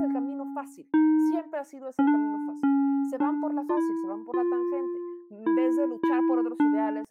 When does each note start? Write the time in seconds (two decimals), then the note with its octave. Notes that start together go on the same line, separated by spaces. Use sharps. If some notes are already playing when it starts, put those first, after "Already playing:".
Already playing: C#4
0.94 D#4
1.99 C#4
2.07 D4
2.63 C#4
3.20 D4
3.69 F4
3.77 E4
4.34 F4
5.46 E4
6.03 E4
6.60 D4